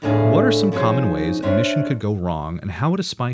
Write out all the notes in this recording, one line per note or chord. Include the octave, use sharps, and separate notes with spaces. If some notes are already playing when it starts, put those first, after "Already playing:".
D2 A2 A3 D4 G#4 F5
F3 C#4 D#4 G#4 C5
C#4 D4 C5 E5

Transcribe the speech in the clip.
what are some common ways a mission could go wrong, and how would a spy